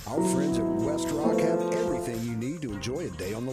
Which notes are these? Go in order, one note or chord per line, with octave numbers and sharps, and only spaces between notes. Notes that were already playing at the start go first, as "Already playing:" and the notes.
B2 F#3 E4
F3 A3 B3 C#5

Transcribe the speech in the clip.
Our friends at West Rock have everything you need to enjoy a day on the